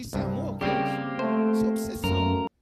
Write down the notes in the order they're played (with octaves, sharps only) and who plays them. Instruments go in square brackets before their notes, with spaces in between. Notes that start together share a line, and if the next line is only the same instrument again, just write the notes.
[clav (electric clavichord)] C2 G2
[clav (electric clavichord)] C#3 G3 [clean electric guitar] A#3 C4 G4
[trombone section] A3 [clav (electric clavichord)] C5
[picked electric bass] F#2 [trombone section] B2 A3 A#3 [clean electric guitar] A#4